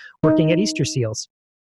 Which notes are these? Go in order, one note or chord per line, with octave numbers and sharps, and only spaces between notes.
D#4